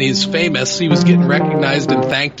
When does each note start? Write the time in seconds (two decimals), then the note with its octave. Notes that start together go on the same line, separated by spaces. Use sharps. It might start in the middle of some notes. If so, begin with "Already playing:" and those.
Already playing: G3
0.91 F3
1.40 D#3
1.89 C3